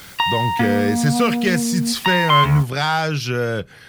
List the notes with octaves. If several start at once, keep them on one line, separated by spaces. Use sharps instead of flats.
A#5
A#3
A#5
C6
D2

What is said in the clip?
Donc, euh, c'est sûr que si tu fais un ouvrage euh,